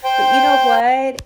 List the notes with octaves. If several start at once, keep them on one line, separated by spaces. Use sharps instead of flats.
C5 G5